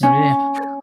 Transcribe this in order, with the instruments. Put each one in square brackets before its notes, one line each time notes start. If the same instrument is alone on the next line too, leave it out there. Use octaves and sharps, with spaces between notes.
[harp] C#4